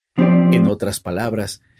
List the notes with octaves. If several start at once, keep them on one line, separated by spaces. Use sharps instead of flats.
F3 C4 G4 D5